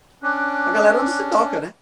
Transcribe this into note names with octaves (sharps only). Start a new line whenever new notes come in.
C#4 D4 D6 F#6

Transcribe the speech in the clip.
A galera não se toca, né?